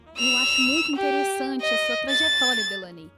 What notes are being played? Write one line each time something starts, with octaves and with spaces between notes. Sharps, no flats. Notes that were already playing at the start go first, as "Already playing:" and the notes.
E6 F7
G4
D#5
A6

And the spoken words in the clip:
Eu acho muito interessante a sua trajetória, Delaney.